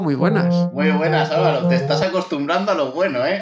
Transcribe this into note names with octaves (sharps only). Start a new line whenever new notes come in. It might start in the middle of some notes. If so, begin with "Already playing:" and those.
F3
D#3
F3
F#3
D#3
D#3
F3
C#3
D#3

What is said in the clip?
Muy buenas. Muy buenas, Álvaro. Te estás acostumbrando a lo bueno, ¿eh?